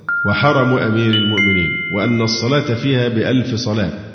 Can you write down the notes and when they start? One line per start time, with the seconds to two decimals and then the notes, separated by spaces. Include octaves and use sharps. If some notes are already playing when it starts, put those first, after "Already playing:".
0.09 F6
1.13 F#7
1.38 C7